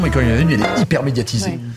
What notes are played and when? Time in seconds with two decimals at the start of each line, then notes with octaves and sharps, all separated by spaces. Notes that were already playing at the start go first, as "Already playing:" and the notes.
0.01 D2 E4
0.21 D5
0.36 D#4
0.62 F#3 G#3 F5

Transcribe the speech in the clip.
mais quand il y en a une, elle est hyper médiatisée.